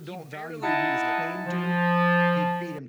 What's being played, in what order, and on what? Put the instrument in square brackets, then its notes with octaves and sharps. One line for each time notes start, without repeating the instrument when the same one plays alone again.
[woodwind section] D#4 E4 D#5 F#5 G#5 A5
F3